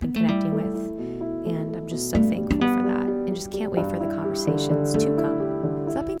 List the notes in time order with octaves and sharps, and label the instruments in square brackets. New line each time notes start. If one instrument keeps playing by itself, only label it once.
[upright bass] B3
A3
[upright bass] G3 [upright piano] E4
[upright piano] A3
E4
B2
E4
A3
A3
B2
[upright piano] G2 [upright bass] A3
[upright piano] G3
[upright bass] D4
[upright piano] G3 [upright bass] B3
[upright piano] G3
G3
G3
G3
G2
E4
G4
D3
D3
[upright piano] A3 [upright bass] D4
[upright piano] E4
G4
D3
E4